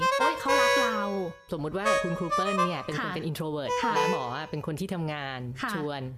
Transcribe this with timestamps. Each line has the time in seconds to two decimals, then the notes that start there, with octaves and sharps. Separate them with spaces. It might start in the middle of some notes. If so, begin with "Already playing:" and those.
0.01 C5
0.11 C#5
0.20 A#4 C5
0.48 B4 C#5
1.85 C#5 D#5
2.31 D5
2.45 D#5
2.58 C5 D5
3.68 B4
3.82 A#4
3.94 A4 B4